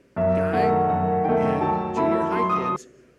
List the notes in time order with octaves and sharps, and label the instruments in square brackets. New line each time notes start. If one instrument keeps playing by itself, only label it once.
[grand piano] F#2 [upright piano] E5
[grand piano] D#3 A3 [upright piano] F#5
[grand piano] F#2 [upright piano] F#5
[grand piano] D#3 A3 [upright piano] G5
[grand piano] F#3 [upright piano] A5
[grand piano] A3 E4 [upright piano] B5
[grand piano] F#3 [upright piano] C6
[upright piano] D#6